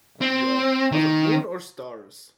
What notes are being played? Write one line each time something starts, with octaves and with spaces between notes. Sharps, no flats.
C4
D#3